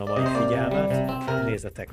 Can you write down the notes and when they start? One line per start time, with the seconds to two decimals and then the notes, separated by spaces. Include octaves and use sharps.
0.07 D5
0.16 C3 D#5
0.26 C5
0.35 A#3 D5
0.53 C3
0.71 G3
0.90 C3
1.09 C4
1.28 C3 A#4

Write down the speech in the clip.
a mai figyelmet, nézzetek